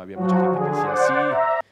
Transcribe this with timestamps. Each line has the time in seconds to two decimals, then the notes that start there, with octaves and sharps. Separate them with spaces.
0.15 F3 F#3 F#4
0.51 D3 G#4
0.82 C5 D5 F#5
1.27 E5 A#5